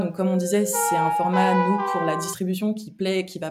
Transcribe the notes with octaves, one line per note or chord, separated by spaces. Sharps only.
C5
A#4 G#5
B4
G4 C6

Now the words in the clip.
Donc, comme on disait, c'est un format, nous, pour la distribution qui plaît, qui va